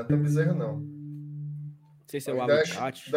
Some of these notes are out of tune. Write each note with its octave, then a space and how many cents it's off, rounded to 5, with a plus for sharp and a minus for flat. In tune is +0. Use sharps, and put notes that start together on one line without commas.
D3 +5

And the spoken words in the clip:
Não é tão Bezerra, não. Não sei se é o Alicate.